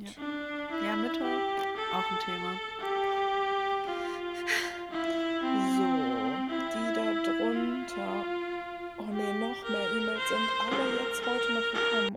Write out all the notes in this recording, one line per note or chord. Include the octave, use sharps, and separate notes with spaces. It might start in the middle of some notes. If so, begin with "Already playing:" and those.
D4
E4
G4
A4
G4
F4
E4
C4
E4
F4
G4
A#4
C5
A#4
A#4
A#4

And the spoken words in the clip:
Ja. Ja, Mütter, auch ein Thema. So, die da drunter. Oh nee, noch mehr E-Mails sind alle jetzt heute noch gekommen.